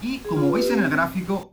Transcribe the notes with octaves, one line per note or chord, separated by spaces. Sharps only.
G#4
F4
B4
G4
C4